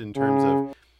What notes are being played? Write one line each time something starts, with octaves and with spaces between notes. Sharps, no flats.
C#3